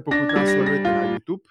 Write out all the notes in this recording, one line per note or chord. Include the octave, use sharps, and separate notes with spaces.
D4 A#6
G#6
G3
A#6
G3
A#6
F4